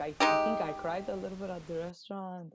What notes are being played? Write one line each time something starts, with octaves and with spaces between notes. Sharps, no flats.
G#3 D#4 G4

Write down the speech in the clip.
I I think I cried a little bit at the restaurant.